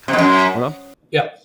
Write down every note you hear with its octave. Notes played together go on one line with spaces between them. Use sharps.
C3
B2
F#2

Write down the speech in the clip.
kann, oder? Ja,